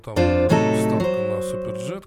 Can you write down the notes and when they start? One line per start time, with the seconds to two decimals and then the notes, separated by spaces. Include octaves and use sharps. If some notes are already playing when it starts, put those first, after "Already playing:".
0.16 F2 D4 F4 C5
0.49 A2 C3 F#3 A3 D#4 A4
1.00 F#3 C5